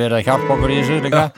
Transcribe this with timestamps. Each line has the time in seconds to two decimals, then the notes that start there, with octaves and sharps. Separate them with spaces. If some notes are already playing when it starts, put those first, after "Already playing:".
0.25 D#3 G3 D4 A4 B4 C#5
0.71 G#3 A#3 C#4 F#4 B4 C5